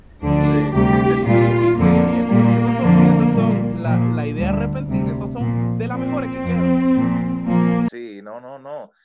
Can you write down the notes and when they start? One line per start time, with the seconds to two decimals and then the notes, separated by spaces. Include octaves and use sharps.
0.22 D2 D3 F3 D4
0.74 D2 C3 G3 G4
1.26 A#2 G3 F4
1.78 F2 D3 F3 A#3
2.29 A#2 G3
2.81 F2 D3 F3
3.33 A#2 G3
3.85 A#2 F3
4.36 D2 D3 G3
4.88 D2 C3 G3
5.40 A#2 F3
5.92 A#2 F3 C4
6.44 F2 F3
6.95 A#2 F3
7.46 A#2 F3 A#3